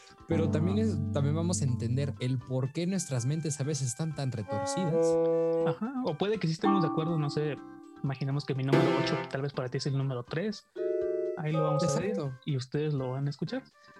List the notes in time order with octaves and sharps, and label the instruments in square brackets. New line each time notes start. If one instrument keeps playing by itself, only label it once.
[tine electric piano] G2 A3
[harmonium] C#4
E3
[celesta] D4 E4 G5 C#6 D6
[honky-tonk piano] C3 E3 F3
[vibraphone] F4 F#4 G#4 A4 D#5
C5 C#5 G#5 D#6
G3 B4